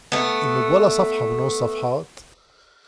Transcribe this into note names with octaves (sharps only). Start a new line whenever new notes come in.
A3 B3